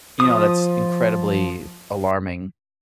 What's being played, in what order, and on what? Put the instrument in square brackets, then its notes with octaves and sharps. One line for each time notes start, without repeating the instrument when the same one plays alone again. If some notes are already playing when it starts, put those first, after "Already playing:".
[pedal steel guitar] F3 D#6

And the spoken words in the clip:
you know, that's incredibly alarming.